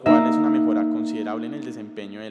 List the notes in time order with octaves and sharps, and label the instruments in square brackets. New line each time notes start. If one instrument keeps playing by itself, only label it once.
[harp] A#3 D#4 E5